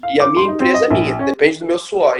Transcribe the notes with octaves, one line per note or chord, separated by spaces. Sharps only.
F5
D6
C6
D#4
C4
D#5
A#1
C#4